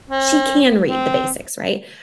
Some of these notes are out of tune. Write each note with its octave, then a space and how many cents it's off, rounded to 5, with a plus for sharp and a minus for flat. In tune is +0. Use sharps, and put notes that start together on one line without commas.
C4 +45
C4 -15